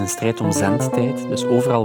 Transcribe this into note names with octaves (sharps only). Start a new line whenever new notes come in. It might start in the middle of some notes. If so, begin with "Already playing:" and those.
Already playing: F4
E3 A4
D3
D3
C3
B2 C5
B4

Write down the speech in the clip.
een strijd om zendtijd. Dus overal